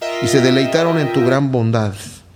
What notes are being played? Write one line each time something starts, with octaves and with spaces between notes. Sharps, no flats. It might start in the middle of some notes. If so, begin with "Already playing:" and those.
F4 A#4 D#5 E5 G5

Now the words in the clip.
y se deleitaron en tu gran bondad